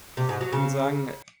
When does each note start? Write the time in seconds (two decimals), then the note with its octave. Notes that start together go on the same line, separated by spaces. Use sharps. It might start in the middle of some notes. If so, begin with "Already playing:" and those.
0.17 C3
0.29 G#2
0.41 F#3
0.53 C#3